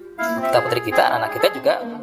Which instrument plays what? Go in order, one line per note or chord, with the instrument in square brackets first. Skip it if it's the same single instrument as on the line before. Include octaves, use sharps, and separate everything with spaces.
[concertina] E4 F5
C4
E5
G#4
A4
G#4
C4 G#4
E4
G#4
A4
G#4